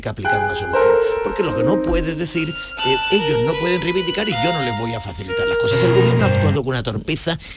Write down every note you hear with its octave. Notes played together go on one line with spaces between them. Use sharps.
G#4 G5 F#6
A4 A#4 C5
C4 D#4
F6
A5 F#6
A#4
B4
F#6
F5 A#5
A#4
F2 B2
G2 C5